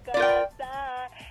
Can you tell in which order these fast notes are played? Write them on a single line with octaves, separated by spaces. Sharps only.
D5 F4 A#4 G5